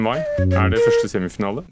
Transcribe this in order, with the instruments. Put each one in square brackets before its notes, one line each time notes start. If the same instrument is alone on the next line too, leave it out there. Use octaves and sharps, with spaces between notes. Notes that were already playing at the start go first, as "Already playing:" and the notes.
[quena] D#5
D5
[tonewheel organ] F#2 [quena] C#5
[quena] C#5
A#4